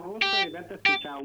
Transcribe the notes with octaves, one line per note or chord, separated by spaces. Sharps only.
G4
G4